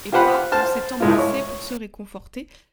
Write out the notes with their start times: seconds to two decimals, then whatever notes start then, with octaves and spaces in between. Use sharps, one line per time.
0.12 F4 G4 C5 F#5 B5
0.52 C5 A5 F6
1.00 A2 G#3 F4
1.18 C#5